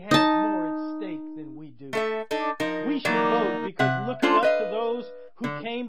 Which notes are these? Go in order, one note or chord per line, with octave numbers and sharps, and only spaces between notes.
D#4 A5
A3 A4 E5
D4 D#4 A4
F3 D#4 A#4
E3 F#3 A#3 D#4 D5
C3 E5 F#5
C#4 D4 F4 A4 C5
B4 D#5 F5
D3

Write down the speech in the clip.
has more at stake than we do. We should vote because looking up to those who came